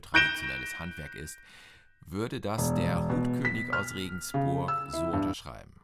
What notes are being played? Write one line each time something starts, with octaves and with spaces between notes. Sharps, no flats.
F#6 G6 A#6 D7 E7 G7
E1
B2
B6
F6
C#3
E6
E4
G2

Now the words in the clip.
traditionelles Handwerk ist. Würde das der Hutkönig aus Regensburg so unterschreiben?